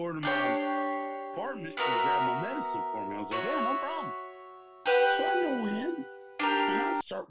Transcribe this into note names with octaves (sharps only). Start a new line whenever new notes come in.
D4 G4 C#5
B3 F#4 A#4 E5
F#4 C#5 E5
G4 B4 F#5
D4 G4 A#4